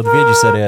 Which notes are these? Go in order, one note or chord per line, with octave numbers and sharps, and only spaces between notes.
A#4